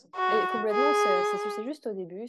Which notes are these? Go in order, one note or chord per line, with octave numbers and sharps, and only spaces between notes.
F#4
G#4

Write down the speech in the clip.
Et, complètement, c'est juste au début.